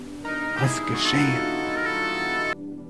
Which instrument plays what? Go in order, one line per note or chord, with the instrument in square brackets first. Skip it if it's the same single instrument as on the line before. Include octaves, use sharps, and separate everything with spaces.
[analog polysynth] D#4 [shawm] A#4
[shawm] G4
[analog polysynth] E4 [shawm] G#4
[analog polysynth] F#4
[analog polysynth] F4 [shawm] A4
[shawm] A#4
A4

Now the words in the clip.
als geschehen.